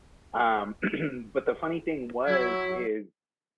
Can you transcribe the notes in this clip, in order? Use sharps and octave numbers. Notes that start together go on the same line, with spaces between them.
F#3 E4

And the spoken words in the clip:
um but the funny thing was is